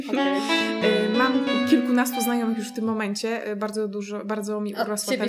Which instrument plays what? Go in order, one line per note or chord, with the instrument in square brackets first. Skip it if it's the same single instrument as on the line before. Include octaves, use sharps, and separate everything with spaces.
[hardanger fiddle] C#4 [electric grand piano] F#4
[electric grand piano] A3
[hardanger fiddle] E4
[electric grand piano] A3
[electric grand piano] F#3 [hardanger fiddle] B4
[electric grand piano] C#4 [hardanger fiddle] B4
[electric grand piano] D4
C#4
[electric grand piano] B3 [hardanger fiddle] C#5
[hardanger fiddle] G5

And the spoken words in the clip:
Okay. Mam kilkunastu znajomych już w tym momencie, yy, bardzo dużo, bardzo mi urosła Od ciebie